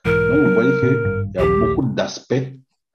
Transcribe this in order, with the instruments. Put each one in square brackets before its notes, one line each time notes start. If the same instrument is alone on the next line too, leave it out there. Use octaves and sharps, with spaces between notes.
[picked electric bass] B1 G#2 E3 [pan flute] A#4
[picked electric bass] F#3 B3 D4
A#2 C#3
G#1 G2
[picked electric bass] A#1 D#2 [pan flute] G4